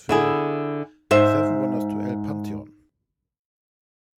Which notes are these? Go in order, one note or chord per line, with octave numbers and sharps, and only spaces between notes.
D3 E4 G#4
G#2 C5 E5